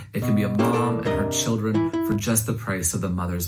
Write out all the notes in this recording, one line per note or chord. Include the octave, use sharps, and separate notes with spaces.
B2
A#3 C#4 E4 G4 A4
A2 A#3 A4 D5
C3 D4 A#4 D#5
E3 E4
E4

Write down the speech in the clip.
It can be a mom and her children for just the price of the mother's